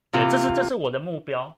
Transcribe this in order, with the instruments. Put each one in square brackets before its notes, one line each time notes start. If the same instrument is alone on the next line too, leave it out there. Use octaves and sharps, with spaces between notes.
[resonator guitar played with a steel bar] C3 E3 A#3 [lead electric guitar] F4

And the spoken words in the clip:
对，这是这是我的目标。